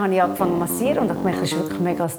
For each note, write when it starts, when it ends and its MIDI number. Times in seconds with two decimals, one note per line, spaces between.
0.23 0.33 43
0.39 0.51 27
0.55 0.66 31
0.69 0.81 41
0.84 0.94 37
0.99 1.13 34
1.15 1.31 30
1.32 1.45 42
1.51 1.67 51
1.69 1.82 43
1.89 1.99 38